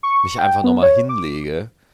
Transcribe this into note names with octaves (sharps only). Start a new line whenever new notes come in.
C#6
G5
B3
C#5
D6